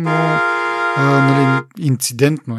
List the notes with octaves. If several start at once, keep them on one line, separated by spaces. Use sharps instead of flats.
F4 G#4 A#4 F5